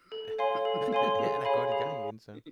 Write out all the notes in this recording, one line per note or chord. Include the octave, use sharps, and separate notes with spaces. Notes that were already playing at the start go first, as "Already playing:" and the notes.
A4
C#5 F5 G#5 C6
A4
C#5 F5 G#5 C6
G#4
C#5 F5 G#5 B5
G#4